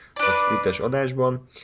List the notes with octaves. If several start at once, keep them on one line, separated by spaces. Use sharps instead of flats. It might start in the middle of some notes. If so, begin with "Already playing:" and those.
D4 B4 D5